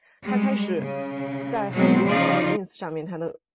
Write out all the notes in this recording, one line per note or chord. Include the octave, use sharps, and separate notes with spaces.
G3 G#3
C#3
B2 F#3 G#3 B3 C4
C#3 F3 D#4 F4 D5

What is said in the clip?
他开始 在很多他的 ins 上面，他的。